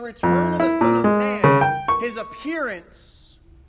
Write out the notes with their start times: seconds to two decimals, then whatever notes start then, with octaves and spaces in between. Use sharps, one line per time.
0.23 F2
0.60 E4
0.81 A#2
1.04 G#3
1.44 C#3
1.61 G5
1.88 C#6